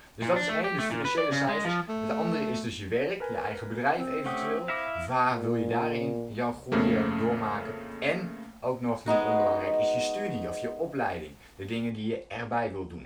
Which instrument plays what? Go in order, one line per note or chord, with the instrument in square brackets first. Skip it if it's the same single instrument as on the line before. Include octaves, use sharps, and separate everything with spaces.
[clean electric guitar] A#2
D4
A3
G4
A3
A#2
B4
D5
C#3
G#3
F3
[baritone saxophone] A3
[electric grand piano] A#4 B4 G#5
[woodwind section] C4
[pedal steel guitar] A3 C#4 G4 [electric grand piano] F#5 D#6
[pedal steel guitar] E4 E5 F5 [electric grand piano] D6 A#6 B6
[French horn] A#2
[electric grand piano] F2 C#3 A3 A#3
[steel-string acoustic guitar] G#3 B3 D#4 F#4